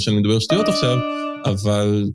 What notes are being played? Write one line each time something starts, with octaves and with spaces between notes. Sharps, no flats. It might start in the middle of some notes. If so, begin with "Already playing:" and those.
D4 D#5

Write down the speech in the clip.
שאני מדבר שטויות עכשיו, אבל